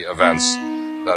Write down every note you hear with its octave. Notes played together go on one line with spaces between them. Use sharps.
B3
D#4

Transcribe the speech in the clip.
events that